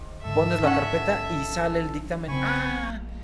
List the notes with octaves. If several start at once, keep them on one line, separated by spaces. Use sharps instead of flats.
D#1 G#2 D3 A4 E5
C#4 F#5
C#3 C4 G#5 B5 C#6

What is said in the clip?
pones la carpeta y sale el dictamen. Ah,